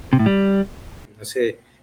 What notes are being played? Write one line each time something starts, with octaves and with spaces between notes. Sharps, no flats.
C3
A2
G3